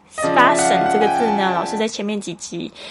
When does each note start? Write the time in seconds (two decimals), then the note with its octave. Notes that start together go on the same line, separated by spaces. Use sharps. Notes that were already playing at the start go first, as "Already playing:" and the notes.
0.18 D#5
0.23 C#3 F3 D5
0.44 E5
0.59 F#5
0.65 F5
0.86 F#5
1.01 G#5
1.07 G5
1.20 A5
1.28 G#5
1.49 A5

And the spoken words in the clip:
fasten 这个字呢，老师在前面几集